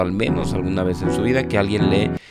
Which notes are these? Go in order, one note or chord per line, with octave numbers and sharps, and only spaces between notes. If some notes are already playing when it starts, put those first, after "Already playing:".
Already playing: E3 B3 E4
E2 C#3 F#3
E2 E3 C#4 F#4 B4
E2 B2 F#3 C#4 G#4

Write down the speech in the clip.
al menos alguna vez en su vida que alguien le